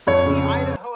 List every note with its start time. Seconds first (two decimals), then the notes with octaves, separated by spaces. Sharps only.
0.07 F2 C#5
0.26 C#3